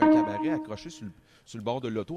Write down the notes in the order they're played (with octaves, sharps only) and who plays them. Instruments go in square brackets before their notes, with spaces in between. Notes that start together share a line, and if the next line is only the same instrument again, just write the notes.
[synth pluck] D#4